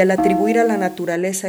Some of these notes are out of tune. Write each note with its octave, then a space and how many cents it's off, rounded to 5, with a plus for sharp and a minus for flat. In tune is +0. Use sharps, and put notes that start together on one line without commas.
D#4 +45 F5 +0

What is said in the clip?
al atribuir a la naturaleza